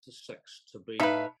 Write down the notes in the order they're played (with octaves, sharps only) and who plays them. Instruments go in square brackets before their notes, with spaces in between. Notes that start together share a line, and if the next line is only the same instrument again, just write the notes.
[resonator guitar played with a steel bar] A2 E5 F5 [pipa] D#4 B4